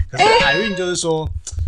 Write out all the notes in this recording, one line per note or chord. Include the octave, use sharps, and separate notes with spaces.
C#5
C5
A#5
C#5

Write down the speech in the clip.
可是 Irene 就是说。